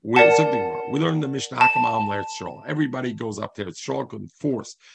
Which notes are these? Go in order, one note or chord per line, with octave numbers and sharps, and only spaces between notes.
A#4 D5 F#5 A5
A5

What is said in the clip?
We learn the Mishnah Hakamalim Lertz Everybody goes up there. Shol couldn't force.